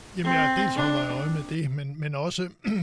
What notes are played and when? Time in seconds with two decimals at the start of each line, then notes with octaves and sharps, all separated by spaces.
0.24 C4
0.76 D4